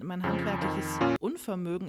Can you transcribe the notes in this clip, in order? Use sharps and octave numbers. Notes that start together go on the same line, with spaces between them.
F2 C#3 F3
F2 D#3
A#2 C#4 F4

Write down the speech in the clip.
mein handwerkliches Unvermögen,